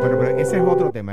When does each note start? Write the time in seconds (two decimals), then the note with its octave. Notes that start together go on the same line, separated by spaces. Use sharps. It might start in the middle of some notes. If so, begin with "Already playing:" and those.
Already playing: C3 G3 C4 B4 C5
0.16 A4
0.26 B4
0.37 B4
0.48 F#4
0.59 G4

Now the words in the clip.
Bueno, pero ese es otro tema.